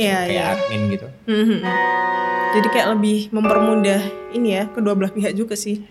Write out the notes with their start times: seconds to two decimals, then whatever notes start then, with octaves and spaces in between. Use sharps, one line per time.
0.22 C#5
1.64 F3 F#3 B3 A#5
3.44 F#4 G#4 D5 D6 E7